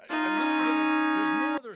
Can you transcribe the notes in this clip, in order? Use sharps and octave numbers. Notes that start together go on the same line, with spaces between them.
D#4 F4
C#4
C4
C#4